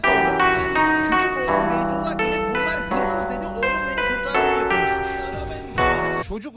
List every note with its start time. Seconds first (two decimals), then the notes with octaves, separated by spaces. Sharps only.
0.04 F#2 E3 G4
0.40 F#4
0.76 D#4
1.12 F#4
1.48 G2 E3
2.19 A4
2.55 B4
2.91 G2 F#3
3.63 C5
3.98 B4
4.35 F#2 F#3 A4
4.71 G4
5.78 E2 B2 F#3 F#4